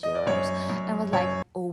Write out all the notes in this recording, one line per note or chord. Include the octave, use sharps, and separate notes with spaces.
D#5
D5
F#2 C#5
F#2
F#2 C#5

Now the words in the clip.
euros and was like, "Oh